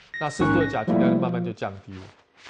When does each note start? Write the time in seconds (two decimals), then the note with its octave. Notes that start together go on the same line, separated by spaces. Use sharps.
0.14 A#6
0.39 A#1 G#2 D#3 C#4 C#6 F#6
0.61 A#6
0.87 F3 G3 A3 A#3 E4
1.19 F3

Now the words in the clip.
那释出的甲醛量就慢慢就降低了，